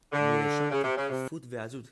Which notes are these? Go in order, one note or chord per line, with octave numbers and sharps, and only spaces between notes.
D3
C#3
C3
C#3
C3